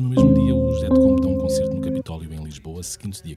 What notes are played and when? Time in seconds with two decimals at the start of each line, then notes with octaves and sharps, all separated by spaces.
0.17 D#2 D#3 G#3 C4 C#4 C5
0.91 C4 C5